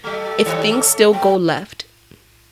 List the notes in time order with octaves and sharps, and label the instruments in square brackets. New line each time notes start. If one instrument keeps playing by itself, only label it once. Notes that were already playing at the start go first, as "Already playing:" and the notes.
[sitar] F#3 A3 [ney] A4
[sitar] D#3 G3 C#5
A3
[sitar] G#3 [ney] G5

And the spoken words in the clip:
If things still go left,